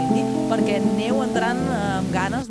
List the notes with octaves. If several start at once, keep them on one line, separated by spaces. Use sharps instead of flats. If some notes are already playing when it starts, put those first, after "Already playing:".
Already playing: C3 G5
A3
D#4
A3
A3
A3
F#3 F#5
E2
C3
E2